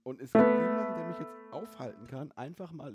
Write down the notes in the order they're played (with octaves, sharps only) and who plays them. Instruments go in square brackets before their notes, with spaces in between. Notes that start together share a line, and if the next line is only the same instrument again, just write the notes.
[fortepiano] A3 B3